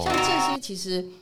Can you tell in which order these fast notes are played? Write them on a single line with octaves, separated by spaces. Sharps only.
D#4 C4 F#4 A#4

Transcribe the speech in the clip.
像这些其实